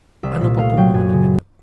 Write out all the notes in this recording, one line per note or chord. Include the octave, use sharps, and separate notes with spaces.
C2 E5
A#2 E5
A3 F5
F#3 G5
F#2 G#5
C#3